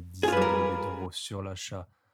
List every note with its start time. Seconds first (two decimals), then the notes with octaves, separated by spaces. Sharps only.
0.23 G#4
0.28 F4
0.32 B4
0.37 G3
0.42 A#4